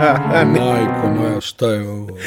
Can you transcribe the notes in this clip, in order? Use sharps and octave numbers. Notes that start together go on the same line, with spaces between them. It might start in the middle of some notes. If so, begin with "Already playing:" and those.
Already playing: D3
C#3
A3
F#3
F#3
C4
B2
D#3
D#3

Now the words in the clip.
Majko moja, šta je ovo?